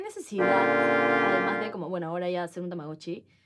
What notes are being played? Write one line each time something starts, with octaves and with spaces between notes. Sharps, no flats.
A#2 D3 A#3 C#4 F4 G4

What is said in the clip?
necesidad, además de como, bueno, ahora ya hacer un Tamagotchi,